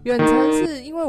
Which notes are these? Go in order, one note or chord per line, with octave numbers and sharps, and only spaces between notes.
D#3